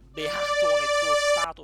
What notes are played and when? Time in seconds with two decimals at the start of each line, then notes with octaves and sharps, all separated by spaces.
0.14 D5
0.53 D5
0.93 D5